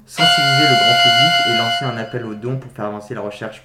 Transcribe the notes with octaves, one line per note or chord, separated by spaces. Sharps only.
F5 F#6